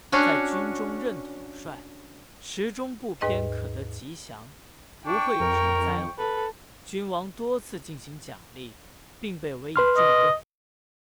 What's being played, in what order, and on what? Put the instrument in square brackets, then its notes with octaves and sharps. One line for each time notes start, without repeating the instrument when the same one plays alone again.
[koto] C#4 D4 F#4
[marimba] D#2 G#2 B4 D#5
[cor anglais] D4 [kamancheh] G5 C#6
[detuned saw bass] F2 [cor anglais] A#4
[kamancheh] A4 [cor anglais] B4
[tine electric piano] B4 C6 F6
[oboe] D#5